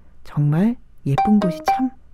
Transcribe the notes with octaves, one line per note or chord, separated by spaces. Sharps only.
G5
D#4
G5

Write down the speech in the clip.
정말 예쁜 곳이 참